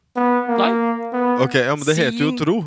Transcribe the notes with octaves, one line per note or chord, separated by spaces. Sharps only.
B3
A#3
B3